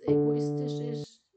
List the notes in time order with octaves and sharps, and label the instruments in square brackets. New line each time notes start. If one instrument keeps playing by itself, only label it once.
[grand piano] D3